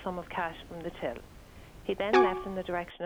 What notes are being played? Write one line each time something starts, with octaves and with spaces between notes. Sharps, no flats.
F#4 G#5 C#6 D6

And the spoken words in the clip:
sum of cash from the till. He then left in the direction